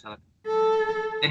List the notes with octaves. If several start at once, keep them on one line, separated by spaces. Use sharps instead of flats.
A4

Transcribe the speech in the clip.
salah eh